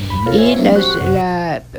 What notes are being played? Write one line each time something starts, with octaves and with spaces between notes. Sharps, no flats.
E2 B5
F4 A4 A#4 C#5 F5
C5 C#5 E5 G#5
F#3 A#3 C4 D4
F#4 G4 C5 C#6 F#6
F#2 C3 F#5